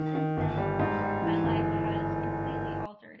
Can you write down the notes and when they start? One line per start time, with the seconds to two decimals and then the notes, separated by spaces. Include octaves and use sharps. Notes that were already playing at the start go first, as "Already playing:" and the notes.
Already playing: D#3
0.15 D#3
0.37 G1
0.57 G3
0.79 G#2
1.01 G3
1.22 E3
1.44 G1